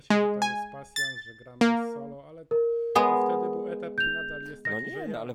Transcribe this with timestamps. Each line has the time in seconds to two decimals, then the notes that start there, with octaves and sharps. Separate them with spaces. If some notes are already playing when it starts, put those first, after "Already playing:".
0.10 G#3
0.42 G#5
0.96 A6
1.61 A#3
2.51 A#4
2.95 G#3 B3 G#4
3.98 G6 F7
4.65 A#6